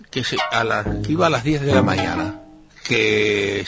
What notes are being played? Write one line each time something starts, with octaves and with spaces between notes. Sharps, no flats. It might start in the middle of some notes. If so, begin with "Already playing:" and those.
D#5 F5 F#5 A#5 C6 C#6
A1 G#2
G2 C3 F#3 G3 D4
E5 G5 G#5
D#4